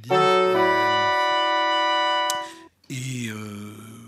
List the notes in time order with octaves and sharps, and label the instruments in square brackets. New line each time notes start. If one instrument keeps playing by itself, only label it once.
[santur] F#3 [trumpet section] D#4 A4
[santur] E4 [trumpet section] D5 F#5 B5